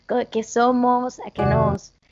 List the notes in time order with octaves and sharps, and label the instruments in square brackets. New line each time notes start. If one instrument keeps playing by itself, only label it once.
[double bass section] F1 D#2 [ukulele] F#4 G#4 D5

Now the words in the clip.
qué somos, a qué nos,